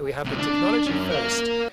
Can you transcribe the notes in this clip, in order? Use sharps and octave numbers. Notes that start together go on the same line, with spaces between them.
D2 C3
D4
F#2 C#4
A#4 F5